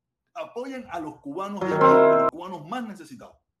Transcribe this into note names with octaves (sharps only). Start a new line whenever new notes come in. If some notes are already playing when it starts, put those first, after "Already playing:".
F#3
D#3
C4
E4